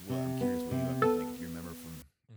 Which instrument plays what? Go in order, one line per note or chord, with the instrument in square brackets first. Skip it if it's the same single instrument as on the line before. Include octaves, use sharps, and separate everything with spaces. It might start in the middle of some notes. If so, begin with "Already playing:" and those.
[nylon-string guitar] C3
B3
C3
[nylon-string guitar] B3 [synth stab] A4